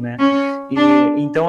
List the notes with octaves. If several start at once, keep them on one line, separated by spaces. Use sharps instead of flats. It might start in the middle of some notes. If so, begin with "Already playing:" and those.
C#4
D4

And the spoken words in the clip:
né? E, então,